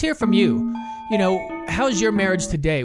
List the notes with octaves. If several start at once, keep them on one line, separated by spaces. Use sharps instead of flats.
A#3
A5
E5
C#7
E4
E4
G#3